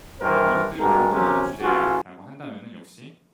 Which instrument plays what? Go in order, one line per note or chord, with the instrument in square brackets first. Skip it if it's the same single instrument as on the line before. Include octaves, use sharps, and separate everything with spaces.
[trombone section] A#1 G2 D#3 E3 A#4 C5
G#1 G2 A#2 G#3 F#4 A#4
A#1 E2 C3 F#3 C#4 A#4
A1 F4 F#4 G#4